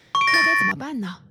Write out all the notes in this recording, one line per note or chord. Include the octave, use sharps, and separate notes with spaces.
C#6
D7
A#6
A6